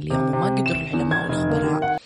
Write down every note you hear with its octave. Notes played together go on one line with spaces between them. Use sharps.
C3
C3
E7
E2
G#6
F1
A#3
D#3
F#5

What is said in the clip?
اليوم وما قدروا العلماء والخبراء